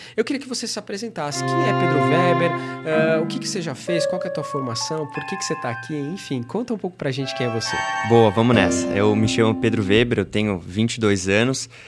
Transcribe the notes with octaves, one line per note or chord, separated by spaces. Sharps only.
C3 F4
D3 G3 A3 A#3 C#4 E4
C#5 D5 G#6
C#6
A5
G5 C6 G#6 A6 D#7 E7
G6
C#5 E5 G5
G5 A5 A#5 C#6 G6
C4 F4 A#4 D5 D#5 F5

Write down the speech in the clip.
eu queria que você se apresentasse. Quem é Pedro Weber? Uh, o que, que você já fez? Qual é a tua formação? Por que, que você está aqui? Enfim, conta um pouco para a gente quem é você. Boa, vamos nessa. Eu me chamo Pedro Weber, eu tenho 22 anos.